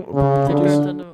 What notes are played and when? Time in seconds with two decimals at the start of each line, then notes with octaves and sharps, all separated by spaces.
0.14 C#3
0.49 D3